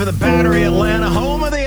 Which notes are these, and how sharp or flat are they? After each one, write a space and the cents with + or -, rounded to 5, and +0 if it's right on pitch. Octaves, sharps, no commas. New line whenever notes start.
F3 -40 B3 +0 B4 +0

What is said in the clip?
in the Battery Atlanta, home of the